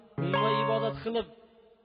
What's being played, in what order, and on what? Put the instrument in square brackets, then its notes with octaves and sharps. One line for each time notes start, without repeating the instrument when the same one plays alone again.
[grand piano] C#3
[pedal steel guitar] C#5 A#5 C6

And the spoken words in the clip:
unga ibodat qilib